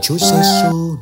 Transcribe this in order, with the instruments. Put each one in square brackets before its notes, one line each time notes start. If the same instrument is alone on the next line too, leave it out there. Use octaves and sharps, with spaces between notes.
[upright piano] G3 [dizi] F5
[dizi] G5
F5